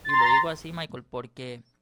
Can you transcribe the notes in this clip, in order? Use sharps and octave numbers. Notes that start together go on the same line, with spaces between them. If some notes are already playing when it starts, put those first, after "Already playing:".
A#5 C6 A6